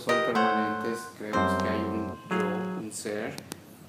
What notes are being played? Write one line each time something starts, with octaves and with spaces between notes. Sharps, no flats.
G4 A#4 B4 D#5
A3 C5 C#5 F#5
F#2 G3 C4 C5
F#3 G#4 F5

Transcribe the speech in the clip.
son permanentes, creemos que hay un yo, un ser,